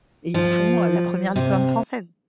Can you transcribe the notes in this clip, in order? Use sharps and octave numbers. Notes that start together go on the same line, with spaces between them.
F3
C3